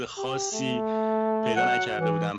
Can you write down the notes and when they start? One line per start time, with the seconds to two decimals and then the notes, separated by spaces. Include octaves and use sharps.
0.18 G4
0.52 A3
1.56 F#3 F#5
1.97 E3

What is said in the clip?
خاصی پیدا نکرده بودم.